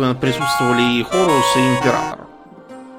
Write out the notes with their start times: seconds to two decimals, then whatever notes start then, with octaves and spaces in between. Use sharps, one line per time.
0.23 A#3 D#4
0.40 F5 G#5 C#6
1.11 C4 D5 E5
1.28 B4 C#5 A#5
1.81 D#3 F#4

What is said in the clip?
присутствовали и Хорус, и Император.